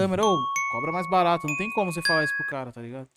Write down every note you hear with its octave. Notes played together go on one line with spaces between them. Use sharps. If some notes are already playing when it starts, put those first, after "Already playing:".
C#6
C#7
D#7
G#6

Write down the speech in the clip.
câmera, ô, cobra mais barato? Não tem como você falar isso pro cara, tá ligado?